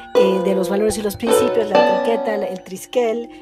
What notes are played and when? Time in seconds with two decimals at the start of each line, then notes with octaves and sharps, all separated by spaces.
0.15 F3 B4
1.27 F#3 D#4 A4 B4
1.75 B3 C#4 D5 A5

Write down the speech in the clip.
eh, de los valores y los principios, la triqueta, el trisquel,